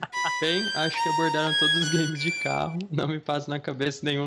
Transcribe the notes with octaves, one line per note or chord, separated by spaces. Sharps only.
B5
G6
A#5
G#6
F#6
D7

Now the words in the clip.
Bem, acho que abordaram todos os games de carro, não me passa na cabeça nenhum